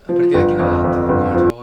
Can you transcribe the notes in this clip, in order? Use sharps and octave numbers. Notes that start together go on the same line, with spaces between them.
F3
G1
F2
F2
G1
F3